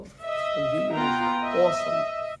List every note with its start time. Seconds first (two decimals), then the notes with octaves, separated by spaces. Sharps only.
0.23 D#5 E5
0.94 B3 F4 G5 A#5
1.42 D#5 E5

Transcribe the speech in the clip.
and he is awesome